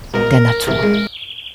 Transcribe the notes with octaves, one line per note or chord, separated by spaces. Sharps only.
B2 B3 A#4
C3 E3 A#4
G#3